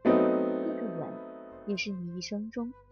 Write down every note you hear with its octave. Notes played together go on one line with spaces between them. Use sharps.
F#3 A3 B3 C4 D#4